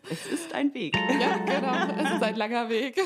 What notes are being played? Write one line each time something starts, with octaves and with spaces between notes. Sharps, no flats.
F#3 G#3 F4 A4 A#5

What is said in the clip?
Es ist ein Weg. Ja, genau. Es ist ein langer Weg.